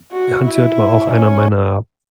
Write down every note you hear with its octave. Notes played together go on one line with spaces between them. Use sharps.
F#4
E4
C#4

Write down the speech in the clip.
Hans Joit war auch einer meiner